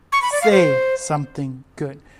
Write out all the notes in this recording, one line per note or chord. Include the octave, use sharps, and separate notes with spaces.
C#6
B5
D5
F5
C5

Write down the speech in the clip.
say something good